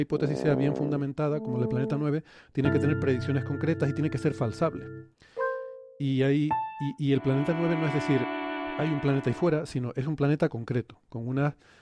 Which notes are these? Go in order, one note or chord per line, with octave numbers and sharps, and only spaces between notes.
C2
A3
G2 C3 E4 A4 F6 A6
A#4 C5 B5 C6 G6
A5
D4 E4 F#4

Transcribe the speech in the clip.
hipótesis sea bien fundamentada, como la del planeta 9, tiene que tener predicciones concretas y tiene que ser falsable. Y, ahí, y, el planeta 9 no es decir, hay un planeta ahí fuera, sino es un planeta concreto, con una,